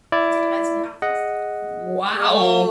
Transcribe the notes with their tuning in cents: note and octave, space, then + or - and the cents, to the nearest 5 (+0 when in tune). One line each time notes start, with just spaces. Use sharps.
E4 +15 D5 -5
G#4 +0 D#5 +0 F#5 +0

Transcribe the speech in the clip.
also 13 Jahre fast. Wow!